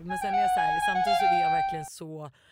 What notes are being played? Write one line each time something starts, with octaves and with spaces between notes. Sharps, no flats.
G#5
G5
F#5
G#5
G#5
F#5
F5
G5